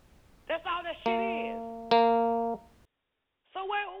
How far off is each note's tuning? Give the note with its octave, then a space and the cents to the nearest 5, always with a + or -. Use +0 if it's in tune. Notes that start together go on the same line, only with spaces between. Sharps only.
A#3 -30
A#3 -15